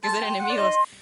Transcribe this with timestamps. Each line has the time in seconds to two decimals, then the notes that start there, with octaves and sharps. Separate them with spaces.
0.04 A5 C6
0.22 G5
0.40 F#5
0.50 D5
0.57 D#5